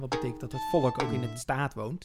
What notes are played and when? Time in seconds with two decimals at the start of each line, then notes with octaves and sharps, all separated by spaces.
0.12 D#3 G#4
0.53 A5
1.00 D3 E5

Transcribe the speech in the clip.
Wat betekent dat het volk ook in het staat woont.